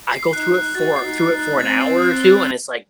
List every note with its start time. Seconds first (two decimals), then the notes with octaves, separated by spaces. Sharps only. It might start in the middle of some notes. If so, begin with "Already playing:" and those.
0.12 C7
0.33 D#4 F#6
0.54 F#6
0.75 F#4 A6
0.96 C7
1.03 D#4
1.18 F#6
1.32 D#4
1.39 F#6
1.60 C4 A6
1.81 C7
2.02 F#6
2.23 F#6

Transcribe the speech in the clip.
I go through it for through it for an hour or two, and it's like,